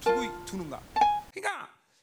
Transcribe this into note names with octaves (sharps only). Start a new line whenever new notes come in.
F4 A#4 A5
A5
G#5